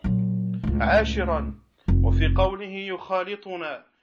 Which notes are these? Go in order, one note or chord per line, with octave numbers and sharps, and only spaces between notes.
A#2 F#3
C#2 A2
F1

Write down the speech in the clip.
عاشرا وفي قوله يخالطنا